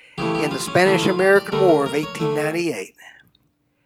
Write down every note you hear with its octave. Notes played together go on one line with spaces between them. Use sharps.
C#3 E3 A3 G4
G4
F4
C#4
C#3 E3 A3 D4
F4
G4
D5
D3 A3 A#4
A#4
A#4
C#5
D3 A3